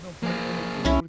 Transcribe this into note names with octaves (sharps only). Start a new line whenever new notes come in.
F3 A#3 G#4
C2 C#4 E4